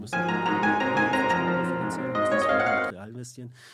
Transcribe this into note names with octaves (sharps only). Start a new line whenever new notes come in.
F3 G#5
G#2 A#5
G#2 A#5
G#2 G#5
C4 A#5
G#2 G#5
C4 A#5
F3 A#5
F3
C4
G#2
C4
G#2 D#5
G#2 C#5
D#5
C4 F5
F#5
F5